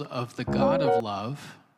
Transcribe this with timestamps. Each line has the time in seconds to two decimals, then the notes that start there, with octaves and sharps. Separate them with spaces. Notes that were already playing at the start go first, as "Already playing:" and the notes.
0.47 C#2
0.61 C4 C#5
0.84 A#4 F#5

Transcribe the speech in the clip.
of the God of love